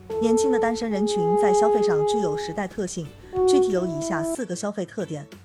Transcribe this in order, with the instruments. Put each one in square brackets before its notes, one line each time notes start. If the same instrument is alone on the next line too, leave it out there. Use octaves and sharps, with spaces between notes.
[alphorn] A4
G#4
F#4
E4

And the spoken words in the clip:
年轻的单身人群在消费上具有时代特性。具体有以下四个消费特点：